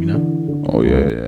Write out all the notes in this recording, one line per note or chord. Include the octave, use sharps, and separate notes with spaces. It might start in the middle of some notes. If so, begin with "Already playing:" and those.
Already playing: E3
D3
D3
C#2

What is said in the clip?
You know. Oh yeah, yeah.